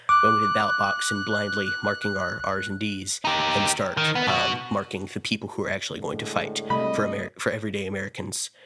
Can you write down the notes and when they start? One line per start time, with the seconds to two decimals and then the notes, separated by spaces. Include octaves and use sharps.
0.09 D6 F#6
3.25 D#4 G4
3.97 D#3
4.15 B3
4.27 B2 F#4
5.91 A2 D3 G#3
6.70 C3 G3 A3 D#5 B5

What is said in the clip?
going to the ballot box and blindly marking our R's and D's and start um, marking the people who are actually going to fight for Amer- for everyday Americans